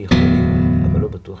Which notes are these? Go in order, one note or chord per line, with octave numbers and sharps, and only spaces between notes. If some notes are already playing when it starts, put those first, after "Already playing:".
D1 E2 F#3 B3